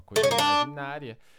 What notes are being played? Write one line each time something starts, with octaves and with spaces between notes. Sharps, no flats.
A3
C#4
A#3
D4